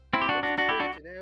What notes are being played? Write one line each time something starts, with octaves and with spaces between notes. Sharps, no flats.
C4 E4
G4
D4 F#4
D4 F#4
D4 F#4
E4 G4
D4 F#4